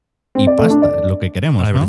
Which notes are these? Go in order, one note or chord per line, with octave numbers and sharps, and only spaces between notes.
C4
D5
A3
D4
D5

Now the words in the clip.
y pasta, es lo que queremos, A ver, ¿no?